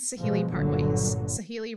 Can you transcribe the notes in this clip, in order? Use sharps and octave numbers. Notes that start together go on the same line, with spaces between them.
B2 F3 G#3
G1 A#2 D3 F#3